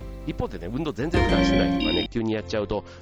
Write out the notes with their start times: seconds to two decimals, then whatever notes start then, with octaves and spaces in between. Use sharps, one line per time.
1.14 B1 F2 G#2 F4 A#4
1.29 G1 F3 G3 C#4 F4 C#5
1.80 A#3 D#4